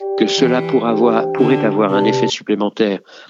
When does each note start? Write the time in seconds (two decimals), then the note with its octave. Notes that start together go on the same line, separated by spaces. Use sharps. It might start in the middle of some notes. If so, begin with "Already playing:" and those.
Already playing: G4 D5 G5
0.37 E3
0.88 D4 G4 C5 G5
1.38 D3
1.89 C3 G4 B4 D5 A5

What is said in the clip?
que cela pourrait avoir, un effet supplémentaire